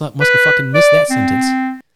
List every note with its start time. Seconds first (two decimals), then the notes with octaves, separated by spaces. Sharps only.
0.21 B4
0.74 D5
1.10 C4